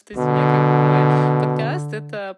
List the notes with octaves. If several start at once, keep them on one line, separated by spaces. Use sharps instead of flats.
B2 D3